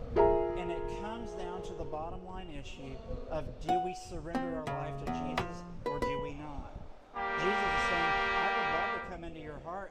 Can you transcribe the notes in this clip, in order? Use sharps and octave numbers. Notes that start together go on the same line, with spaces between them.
F4 G#4 A#4 E5 G#5 A#5
F#5
C4
C#3
E2
F3
B4
B4
G3 A#3 G4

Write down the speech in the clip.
And it comes down to the bottom line issue of do we surrender our life to Jesus or do we not? Jesus is saying, I would love to come into your heart